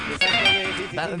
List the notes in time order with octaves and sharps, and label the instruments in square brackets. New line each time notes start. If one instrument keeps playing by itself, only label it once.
[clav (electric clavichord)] C#5
A#5
F5
E5
G5